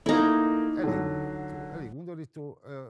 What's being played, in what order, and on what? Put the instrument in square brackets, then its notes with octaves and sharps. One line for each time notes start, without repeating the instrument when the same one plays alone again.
[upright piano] A3 A#3 [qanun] D#4 E4
[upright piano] D3 F#3